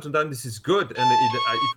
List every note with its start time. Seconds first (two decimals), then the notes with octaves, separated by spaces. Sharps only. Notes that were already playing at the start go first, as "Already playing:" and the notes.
0.97 A5
1.32 C#6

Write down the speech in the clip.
to time, this is good, and it uh, it